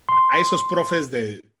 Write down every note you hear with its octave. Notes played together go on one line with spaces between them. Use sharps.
C6